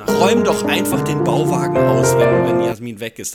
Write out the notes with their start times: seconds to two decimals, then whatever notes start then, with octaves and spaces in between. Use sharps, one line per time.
0.08 G#3 A#4
0.37 G#3
0.64 D4
0.92 D3
1.20 F3
1.47 F3
1.75 C3 C5
2.03 C4 A#4
2.21 D5
2.31 F3 C5
2.50 C5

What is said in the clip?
Räum doch albern. einfach den Bauwagen aus, wenn, wenn Jasmin weg ist.